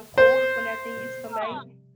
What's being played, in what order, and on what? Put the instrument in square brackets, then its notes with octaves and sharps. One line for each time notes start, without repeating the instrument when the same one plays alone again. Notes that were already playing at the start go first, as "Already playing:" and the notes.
[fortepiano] C5